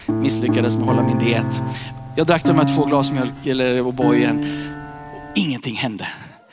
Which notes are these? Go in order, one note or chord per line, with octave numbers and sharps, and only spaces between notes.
A2
A2
C3
C#3
D3